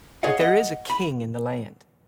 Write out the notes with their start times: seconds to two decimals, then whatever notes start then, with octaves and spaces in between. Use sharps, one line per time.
0.23 G#4 C#5 D#5 F5 F#5
0.40 D#5 F#5
0.90 B5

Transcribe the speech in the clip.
that there is a king in the land.